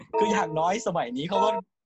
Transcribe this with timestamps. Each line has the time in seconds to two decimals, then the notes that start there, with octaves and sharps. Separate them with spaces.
0.13 E4 A4 E5 A#5
1.35 A#4 E5 A#5